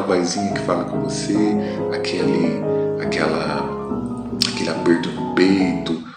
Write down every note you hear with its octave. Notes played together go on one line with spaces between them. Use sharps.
G5
F#5
F5
C#2 C3 D#3 E5
D#5
C#2 C3 D#3 E5
G#2 F3 G#3 C4
F#5
C#5
C5
G#2 F3 G#3 C4 B4
G#2 D#3 G#3 C#4 A#4
B4
D5
C#5
G#2 D#3 G#3 C#4 D#5
C#2 C#3 F3 E5
D#5
C#2 C#3 F3 A5
A#5
C6
D6
C2 A#2 G3 B3 E6
D#6
C2 A#2 G3 B3
A5
F#2 D#3 F#3 B3 D#4 A5
A#5
F#2 D#3 F#3 B3 D#4 A5
G#5
G#5
G5
D2 C#3 E3 A3 F#5